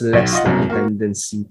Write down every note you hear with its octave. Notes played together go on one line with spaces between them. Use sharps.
B1
F4 D#5 F#5
C2 F#2 B2
A#3 F#4